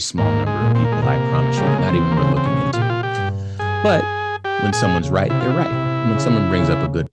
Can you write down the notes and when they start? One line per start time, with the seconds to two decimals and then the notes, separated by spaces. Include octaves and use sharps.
0.18 G#2 A#3
0.46 G#3
0.61 A#2
0.75 C4
0.84 A#3
0.92 G#3
1.02 C3 A#3
1.32 C3
1.57 C#3 G3
1.67 G#3
1.78 A#3
1.89 E3 C4
2.12 A#3
2.17 C#3 C4
2.37 C4
2.46 C3 C#4
2.73 A#2 F4
2.82 G4
2.90 F4
3.03 G4
3.17 G2
3.59 G2 G#4
4.45 G4
4.73 A#2 G#4
5.02 C#3
5.30 C3 E4
5.41 F4
5.51 E4
5.72 C3
6.15 C#3
6.58 C#3